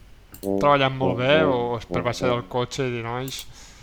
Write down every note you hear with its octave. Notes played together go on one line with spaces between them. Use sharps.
G2
F#2
F#2
F2
F#2